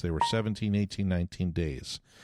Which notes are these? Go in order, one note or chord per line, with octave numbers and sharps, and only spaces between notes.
A#5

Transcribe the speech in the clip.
They were 17 18 19 days.